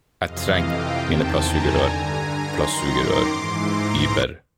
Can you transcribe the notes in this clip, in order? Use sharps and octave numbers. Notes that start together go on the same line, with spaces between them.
F2 C3 E3 D#5 F5
F5 G5
E2 C3 D#3 G5 A5
G#5 A#5
G2 D3
F#2 D#3 A#5 C6
C6 D6
G#2 E3
A#5 C6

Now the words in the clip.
jeg trenger mine plastsugerør, plastsugerør, über